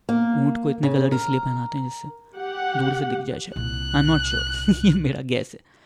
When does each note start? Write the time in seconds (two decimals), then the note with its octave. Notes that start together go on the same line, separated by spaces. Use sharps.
0.09 A#3
0.83 C#3
1.12 A#4
2.35 G4 F#5
3.56 C2 A#2 F#6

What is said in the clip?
ऊँट को इतने कलर इसलिए पहनाते हैं जिससे दूर से दिख जाए शायद। आई एम नॉट श्योर ये मेरा गैस है।